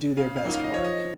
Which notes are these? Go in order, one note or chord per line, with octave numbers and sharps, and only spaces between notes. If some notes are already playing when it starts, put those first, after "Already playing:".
C#3 F5
F5
F#3 A#3 D#4
F5
D#5
F3 C#5
D#5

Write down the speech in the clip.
do their best work.